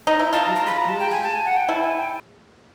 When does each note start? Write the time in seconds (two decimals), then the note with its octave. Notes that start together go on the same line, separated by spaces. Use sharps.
0.07 D#4
0.19 E4
0.33 F4 A5
0.44 A#5
0.56 A#5
0.66 B5
0.78 A#5
0.88 A5
1.00 G5
1.11 G#5
1.23 A5
1.34 G#5
1.46 F#5
1.57 G5
1.68 E4 A5
1.82 G#5
1.98 G5